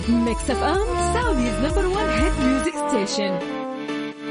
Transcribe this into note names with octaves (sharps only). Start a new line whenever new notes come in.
E4
G4
F4
D#4
D#4
D#4
D4
C#4
C4